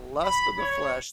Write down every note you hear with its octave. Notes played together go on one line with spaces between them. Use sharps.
B5
C#5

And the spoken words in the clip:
lust of the flesh,